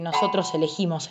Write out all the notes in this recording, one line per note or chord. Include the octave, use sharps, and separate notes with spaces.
F#5 G5 A5 B5 C6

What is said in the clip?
nosotros elegimos